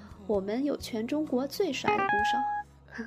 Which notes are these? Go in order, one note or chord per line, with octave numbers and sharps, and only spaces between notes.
G#4
G4
G#5